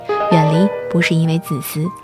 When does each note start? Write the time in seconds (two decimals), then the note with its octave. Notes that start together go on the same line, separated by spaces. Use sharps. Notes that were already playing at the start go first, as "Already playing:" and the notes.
0.09 G#4
0.20 D#5
0.31 A5
0.42 D5
0.54 B4